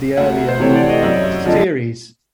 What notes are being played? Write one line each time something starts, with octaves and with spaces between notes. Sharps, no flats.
D2 E5 F#5
C5
C3 E3 A3 C4 C#5
D5
D#5
F#2 D5 E5
D3 F3 G#3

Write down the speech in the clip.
the earlier series